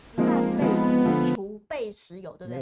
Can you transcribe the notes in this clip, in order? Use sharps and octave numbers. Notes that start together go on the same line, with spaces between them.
F3 G#3 A#3 C4 D#4
F3 G#3 B3 C4 D#4
D3 F3 A3